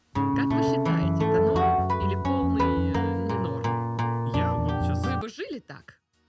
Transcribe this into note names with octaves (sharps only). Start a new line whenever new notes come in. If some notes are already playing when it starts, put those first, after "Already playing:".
G#2 C#3
A2
A#2 A3
C3
E3
F#2
G#2 A3
F#2
F2 F#4
F#2
B4
F#2
F#2 C#4
F2
E2 B4
F2
F#2 A#3
A#2
A#2
A#2
F2 D4
E2
G4
F2
G4